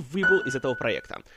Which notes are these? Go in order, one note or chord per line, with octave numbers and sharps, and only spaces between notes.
F#6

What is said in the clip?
выбыл из этого проекта.